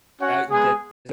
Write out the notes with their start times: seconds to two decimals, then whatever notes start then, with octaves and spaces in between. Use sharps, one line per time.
0.20 C#4 F#4 C#5 F#5
0.49 G#3 B3 G#4